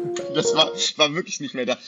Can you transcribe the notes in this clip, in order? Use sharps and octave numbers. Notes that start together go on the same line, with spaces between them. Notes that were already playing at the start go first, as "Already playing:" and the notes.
Already playing: F4
C#5
A#4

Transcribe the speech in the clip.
Das war, war wirklich nicht mehr da.